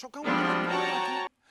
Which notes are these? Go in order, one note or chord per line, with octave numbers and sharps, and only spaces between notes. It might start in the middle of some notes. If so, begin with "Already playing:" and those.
F3 G3 G#3 B3 C4 D4
F#4 C#5 G5 A5 A#5